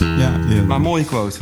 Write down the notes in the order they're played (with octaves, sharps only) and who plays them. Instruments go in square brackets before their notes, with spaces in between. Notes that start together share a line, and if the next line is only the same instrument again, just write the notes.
[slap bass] E2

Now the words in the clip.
Ja, ja maar mooie quote.